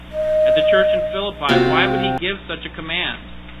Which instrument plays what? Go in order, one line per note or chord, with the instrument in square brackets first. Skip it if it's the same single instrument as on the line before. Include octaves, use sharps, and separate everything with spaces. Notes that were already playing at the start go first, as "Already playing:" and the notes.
[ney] D#5
[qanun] C3 F4 F#4 [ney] G5